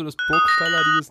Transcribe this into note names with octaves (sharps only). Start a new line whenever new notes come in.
F#6
D#6
A#6
F#7
F#6